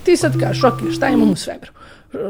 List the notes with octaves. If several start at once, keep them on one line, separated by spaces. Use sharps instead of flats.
C3
E4
D6
E4
D4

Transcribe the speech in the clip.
Ti sad kažeš, ok, šta imamo u svemiru?